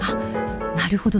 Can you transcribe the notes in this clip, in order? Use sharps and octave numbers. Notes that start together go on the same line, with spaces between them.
A2 F#3 A3 D4 A4 C#5
G#4 B4
A4 C#5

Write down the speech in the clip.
あなるほど。